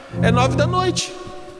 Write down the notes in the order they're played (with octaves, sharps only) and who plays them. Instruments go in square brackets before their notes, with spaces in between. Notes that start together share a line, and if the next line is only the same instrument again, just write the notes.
[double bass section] B1 F2 F3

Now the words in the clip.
é nove da noite.